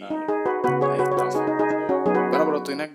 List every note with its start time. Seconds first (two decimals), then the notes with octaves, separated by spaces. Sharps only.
0.10 D#4
0.28 D#4 G#4
0.46 F#4 B4
0.64 C#3 B3 F#4 B4
0.81 G#4 C#5
0.99 F#4 B4
1.12 C#5
1.17 F#4 B4
1.34 D#4 G#4
1.47 D#4
1.59 D#4 G#4
1.71 D#4
1.89 C#4 F#4
2.06 F#3 B3 D#4 G#4
2.15 F#4 B4
2.32 F#4 B4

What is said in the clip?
Ay. ahí Yo estamos. soy, yo soy... Bueno, pero tú tienes